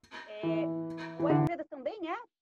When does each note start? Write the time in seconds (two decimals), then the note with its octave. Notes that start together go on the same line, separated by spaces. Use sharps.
0.43 E3
1.20 E3
1.30 D3